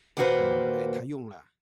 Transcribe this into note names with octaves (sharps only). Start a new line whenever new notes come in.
D#2 A#2 A#3 F#4 B4 C5